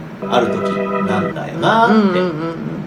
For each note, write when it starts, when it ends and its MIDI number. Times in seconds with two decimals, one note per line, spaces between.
0.22 1.31 55
0.22 1.31 71
0.22 1.31 75
0.22 1.31 76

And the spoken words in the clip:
ある時なんだよなってうんうんうん。